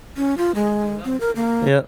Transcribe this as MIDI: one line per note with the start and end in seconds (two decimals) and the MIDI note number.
0.17 0.37 61
0.37 0.52 65
0.55 0.94 56
1.05 1.19 60
1.20 1.31 70
1.36 1.66 58